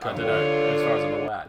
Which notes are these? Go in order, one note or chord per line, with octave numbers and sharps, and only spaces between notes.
D3 F4 C#5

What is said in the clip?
Can't don't know. As far as I'm aware,